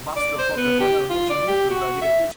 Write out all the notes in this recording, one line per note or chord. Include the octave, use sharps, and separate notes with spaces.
D5
C5
B3
G4
F4
D5
G4
F#4
E5